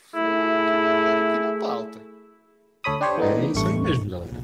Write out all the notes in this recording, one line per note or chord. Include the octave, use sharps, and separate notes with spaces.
A3 E4 G#4
D2 A4 C#5 B5 D#6
D4 G4 C5 C#5
E3 A3 B3 D4 D#4
A1 E2 G2 A3 C#6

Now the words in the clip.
foi o que botaram aqui na pauta. É isso aí mesmo, galera.